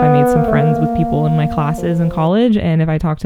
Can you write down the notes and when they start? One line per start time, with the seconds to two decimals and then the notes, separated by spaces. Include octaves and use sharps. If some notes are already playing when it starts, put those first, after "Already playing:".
Already playing: B3
0.36 A#3
0.48 A3
0.61 A#3
1.78 F3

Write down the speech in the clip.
I made some friends with people in my classes in college, and if I talked